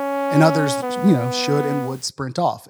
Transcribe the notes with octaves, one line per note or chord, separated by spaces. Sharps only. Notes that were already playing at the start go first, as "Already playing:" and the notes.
Already playing: C#4
B3